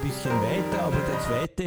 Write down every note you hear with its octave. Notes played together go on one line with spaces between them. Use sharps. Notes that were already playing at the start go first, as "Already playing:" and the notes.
Already playing: C3 G#4
G3
C5
F2 A#4
D#3 G3
F2 C5
C#3 G3 C5
G2 D#5
D#5